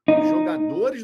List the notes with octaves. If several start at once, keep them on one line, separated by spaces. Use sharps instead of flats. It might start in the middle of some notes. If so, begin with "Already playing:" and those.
D#4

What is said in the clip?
os jogadores